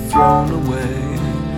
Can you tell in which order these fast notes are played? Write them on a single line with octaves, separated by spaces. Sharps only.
A5 D#6 F#5 C#5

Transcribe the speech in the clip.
thrown away,